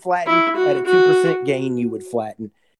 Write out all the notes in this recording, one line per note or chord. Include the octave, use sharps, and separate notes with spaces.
E4
F#4
F#4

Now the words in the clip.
flatten. At a two percent gain, you would flatten.